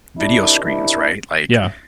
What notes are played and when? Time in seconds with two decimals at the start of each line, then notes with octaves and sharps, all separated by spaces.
0.17 C3 D#3 D4 E4
0.61 D4 E4